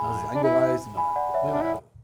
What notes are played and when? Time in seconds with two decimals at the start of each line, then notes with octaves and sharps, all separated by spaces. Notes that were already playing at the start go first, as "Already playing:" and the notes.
Already playing: G#5 B5
0.35 D4
0.43 E4
0.97 G#5 B5
1.16 D5 F#5
1.34 C#5 E5
1.52 D4
1.62 E4